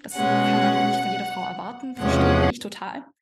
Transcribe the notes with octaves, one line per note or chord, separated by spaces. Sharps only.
B2 G#3 C#4 F#5
E2 C3 F3 G#3 C#4 F#5